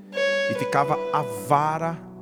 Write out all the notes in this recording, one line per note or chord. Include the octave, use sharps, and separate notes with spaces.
C#5
B4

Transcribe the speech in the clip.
e ficava a vara